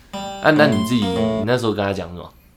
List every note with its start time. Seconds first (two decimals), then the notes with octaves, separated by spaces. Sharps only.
0.14 G3
0.56 A2
0.72 C6
1.02 A#3
1.16 A2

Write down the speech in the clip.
啊，那你自己，你那时候跟她讲什么？